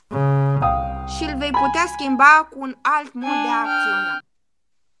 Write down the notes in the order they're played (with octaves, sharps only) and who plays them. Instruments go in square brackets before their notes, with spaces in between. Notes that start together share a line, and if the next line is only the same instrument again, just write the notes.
[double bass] C#3
[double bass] C2 [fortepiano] F5 G5 D#6
[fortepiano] G#5 B5
[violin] D4 G#5
G5 F6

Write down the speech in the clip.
și îl vei putea schimba cu un alt mod de a acționa.